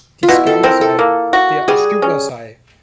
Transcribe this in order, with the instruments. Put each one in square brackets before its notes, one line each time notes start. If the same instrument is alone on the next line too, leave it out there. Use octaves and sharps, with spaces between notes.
[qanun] F4
[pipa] B2 [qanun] E4
[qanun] A4
[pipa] C4 [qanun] A#4
[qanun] A4
[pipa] A#3
F#4
[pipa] G3 [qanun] G#4
[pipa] C#4